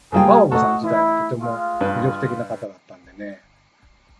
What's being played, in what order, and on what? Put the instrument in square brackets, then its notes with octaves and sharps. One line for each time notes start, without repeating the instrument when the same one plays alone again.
[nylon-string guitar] C3 G3 G5 [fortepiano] A3 A#3 F4 [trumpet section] G#4
[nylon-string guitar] A3 D#5 [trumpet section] C#4 F#4 [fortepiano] A4 A#5
[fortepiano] E3 [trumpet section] E4
[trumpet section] G#3 F4
[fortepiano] G2 B4